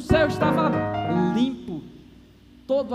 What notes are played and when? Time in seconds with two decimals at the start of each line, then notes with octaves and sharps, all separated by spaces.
0.09 G#2 F#4
0.41 D#3 F#3 A#3 C5
0.73 G#2 D#5
0.94 F5
1.04 D#3 A#3
1.16 G#5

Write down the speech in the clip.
céu estava limpo, todo